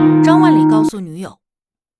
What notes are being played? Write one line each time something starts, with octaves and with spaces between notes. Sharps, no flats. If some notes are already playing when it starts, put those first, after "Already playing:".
Already playing: D#3 A#3 D#4 F4